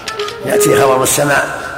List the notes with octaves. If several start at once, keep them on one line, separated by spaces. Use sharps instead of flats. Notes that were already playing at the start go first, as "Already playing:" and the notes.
A4
G#4
A#4
G3
G#4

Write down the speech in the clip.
يأتي خبر السماء